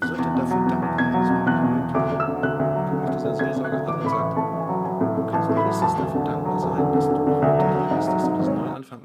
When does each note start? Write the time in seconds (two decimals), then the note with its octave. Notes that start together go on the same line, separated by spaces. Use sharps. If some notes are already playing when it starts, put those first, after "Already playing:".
0.02 E2 F#6
0.18 E2
0.35 B2
0.51 F#3
0.66 E2
0.82 E2
0.98 B2 G#6
1.14 F#3
1.30 B2
1.46 E2 F#6
1.63 B2
1.79 E2
1.95 D2 D6
2.12 D2
2.20 E6
2.28 D3
2.43 D2 F#6
2.59 D2
2.75 F#3
2.92 D3
3.08 D2
3.24 D2
3.39 D2 G#6
3.56 D2
3.64 F#6
3.72 D2
3.88 A1 D6
4.04 A2 B5
4.13 C#6
4.20 A1
4.37 A2 A5
4.53 A1
4.60 G#5
4.69 F#3
4.85 F#3 G#5
5.01 A2
5.17 A2
5.33 A1 A5
5.49 A2
5.57 B5
5.65 F#3
5.81 E1 A5
5.98 D2
6.14 D3
6.30 E1
6.45 F#3
6.62 E1
6.78 D3
6.94 D3
7.11 D3
7.27 D3
7.42 D2
7.59 F#3
7.75 F#3
7.91 G#2
8.07 F#3
8.23 G#2
8.39 G#1
8.47 C#5